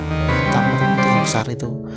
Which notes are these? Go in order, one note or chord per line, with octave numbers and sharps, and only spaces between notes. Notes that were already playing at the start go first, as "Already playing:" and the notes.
Already playing: D#2
D#3
C3 B4 C#5
G3
C3
G3
G3 C5 D5
D#3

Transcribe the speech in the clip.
hitam atau putih yang besar itu.